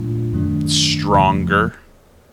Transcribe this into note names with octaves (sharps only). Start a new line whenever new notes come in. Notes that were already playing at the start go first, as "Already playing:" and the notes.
Already playing: A#2 F#3 A3 D4 F4
F#2 D#3 F#3 A3 D4
F2 C#3 F3 A3